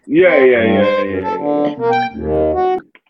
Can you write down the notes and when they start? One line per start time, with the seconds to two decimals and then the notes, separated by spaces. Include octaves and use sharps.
0.22 C4
0.53 G2
0.81 C5
1.04 F#2
1.23 A4
1.36 D3
1.77 A#3
1.91 G5
2.13 D#2
2.53 F#4